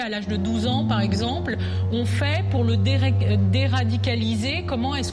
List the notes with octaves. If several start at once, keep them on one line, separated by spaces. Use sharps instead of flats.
F2
A2
F2
F#2
G2
F2